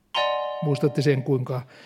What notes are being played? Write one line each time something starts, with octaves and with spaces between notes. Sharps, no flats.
D5 D#5 F#5 G#5 A#5 C6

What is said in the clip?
Muistatte sen, kuinka